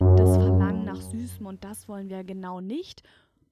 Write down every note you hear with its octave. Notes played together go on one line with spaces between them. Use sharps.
F#2